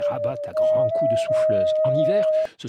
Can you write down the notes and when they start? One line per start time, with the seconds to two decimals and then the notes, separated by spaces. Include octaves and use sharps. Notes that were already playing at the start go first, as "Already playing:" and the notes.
Already playing: D5
0.53 D#5
0.89 E5
1.26 D#5